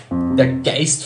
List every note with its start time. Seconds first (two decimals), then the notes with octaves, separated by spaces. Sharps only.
0.11 F2
0.30 C3